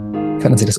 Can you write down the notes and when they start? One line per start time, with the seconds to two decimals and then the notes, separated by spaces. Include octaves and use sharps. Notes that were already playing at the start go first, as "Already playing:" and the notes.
Already playing: G#2
0.14 D#3 F4 G#4